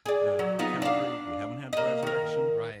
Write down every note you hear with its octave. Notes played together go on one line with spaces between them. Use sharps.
G#4 D5
F#3
B3 D#4 F4
D4 F5
A#3 D#5
D#3 A#4